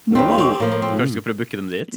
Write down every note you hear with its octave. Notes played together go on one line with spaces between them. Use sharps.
D#2 D#3 G3 C4
C4
A2 F3 A#3
A#3
C4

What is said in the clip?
Oh. Kanskje vi skal prøve å booke dem dit.